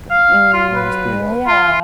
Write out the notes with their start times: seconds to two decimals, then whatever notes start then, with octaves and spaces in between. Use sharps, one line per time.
0.11 F5
0.53 F4
0.75 B4
1.47 F4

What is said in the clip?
Gan jau. Nu, mm, jā,